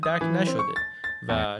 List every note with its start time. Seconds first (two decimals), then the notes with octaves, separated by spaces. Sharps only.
0.03 D#6
0.21 E3
0.47 C4
0.59 C#6
0.76 A6
1.04 A6
1.29 E2